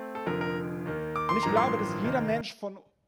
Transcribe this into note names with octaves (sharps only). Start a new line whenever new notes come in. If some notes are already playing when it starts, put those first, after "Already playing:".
Already playing: A3 C4
A4
F1 F2 D3 F3 A#4
A#4
D#2 D#3 A#3
D6
C6
A1 G2 F3 A#3 A#5
C6
F1 D#2 D#3 A#3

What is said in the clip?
Und ich glaube, dass jeder Mensch von